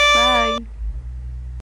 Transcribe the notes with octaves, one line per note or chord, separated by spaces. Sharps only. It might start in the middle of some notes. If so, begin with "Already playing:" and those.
Already playing: D5